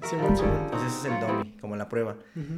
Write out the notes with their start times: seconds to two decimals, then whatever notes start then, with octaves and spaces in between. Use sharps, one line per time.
0.02 F#4 A#4 E5
0.19 F3 G3
0.39 D3 F3 C#4 G#4
0.72 C4 D#4 F#4
1.08 F#3 F4 C#5
1.28 E3 B3 C4 G4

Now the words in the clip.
Simón, Simón. Entonces ese es el domi, como la prueba.